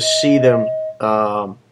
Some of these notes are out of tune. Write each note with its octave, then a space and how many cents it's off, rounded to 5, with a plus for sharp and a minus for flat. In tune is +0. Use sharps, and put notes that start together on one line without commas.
D#5 +25